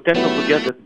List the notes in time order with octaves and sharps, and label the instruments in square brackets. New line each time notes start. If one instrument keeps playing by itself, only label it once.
[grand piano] F#3 B3 E4 G4 [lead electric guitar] A3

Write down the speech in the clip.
tend to forget that